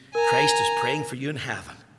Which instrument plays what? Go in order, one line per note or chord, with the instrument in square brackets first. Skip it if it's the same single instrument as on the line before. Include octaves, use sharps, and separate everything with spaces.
[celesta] A#4 [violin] G#5 A#5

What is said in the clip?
Christ is praying for you in heaven.